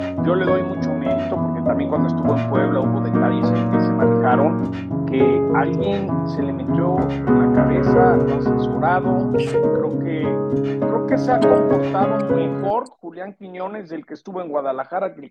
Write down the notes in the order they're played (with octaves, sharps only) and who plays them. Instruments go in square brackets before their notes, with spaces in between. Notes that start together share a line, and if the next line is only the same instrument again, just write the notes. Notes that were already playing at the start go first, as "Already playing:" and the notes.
Already playing: [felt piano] F#2 [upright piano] D#5
[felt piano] E3 B3
[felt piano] F#2 [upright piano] C#5
[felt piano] E3 B3
[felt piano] F#2 [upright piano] E5
[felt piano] E3 B3
[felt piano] F#2 [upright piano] D#5
[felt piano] E3 B3
[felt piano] A#2 [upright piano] E5
[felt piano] F#3 A#3 D#4
A#2
F#3 A#3 D#4
[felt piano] A#2 [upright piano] B4
[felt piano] F#3 A#3 D#4
[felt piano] A#2 [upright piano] A#4
[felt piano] F#3 A#3 D#4
F#2
C#3 E3
[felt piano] F#2 [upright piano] G#4
[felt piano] C#3 E3 [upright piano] A#4
[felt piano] F#2 [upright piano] B4
[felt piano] C#3 E3
F#2
C#3 E3
[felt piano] C#2 [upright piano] C#5
[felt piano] B2 G#3 B3 F#4
[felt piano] C#2 [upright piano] D#5
[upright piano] C#5
[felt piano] B2 G#3 B3 F#4
[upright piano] A#4
[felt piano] C#2
B2 G#3 B3 F#4
C#2
B2 G#3 B3 F#4
[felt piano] C#3 [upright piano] A#4
[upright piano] A#4
[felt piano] G#3 D#4 G#4 C#5
[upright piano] B4
[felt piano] C#3
G#3 D#4 G#4 C#5
C#3
G#3 D#4 G#4 C#5
[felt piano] C#3 [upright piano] D#5
[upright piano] E5
[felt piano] G#3 D#4 G#4 C#5
[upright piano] D#5
[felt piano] C#3 [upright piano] C#5
[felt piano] G#3 C#4 G#4 C#5
[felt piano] C#3 [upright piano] B4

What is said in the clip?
Yo le doy mucho mérito porque también cuando estuvo en Puebla hubo detalles ahí que se manejaron, que alguien se le metió en la cabeza, lo ha asesorado. Creo que, creo que se ha comportado mejor Julián Quiñones del que estuvo en Guadalajara que el